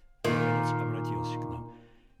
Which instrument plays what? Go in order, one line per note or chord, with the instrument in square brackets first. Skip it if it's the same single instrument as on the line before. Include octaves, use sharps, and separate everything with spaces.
[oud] A#2 D#3